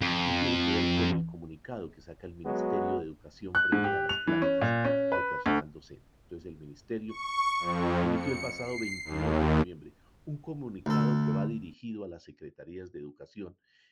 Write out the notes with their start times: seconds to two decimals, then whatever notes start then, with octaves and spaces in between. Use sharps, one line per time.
0.02 F2
2.45 F#3 G#3 B3 F#4
3.55 F#6
3.72 G#2
3.84 G4
4.09 F7
4.27 E3
4.42 C#4
4.61 A#2
4.85 C#4
5.12 B4
5.46 D2
7.08 C#6
7.59 F2
8.13 C#7
8.59 C7
9.04 D#2
10.86 D2 A4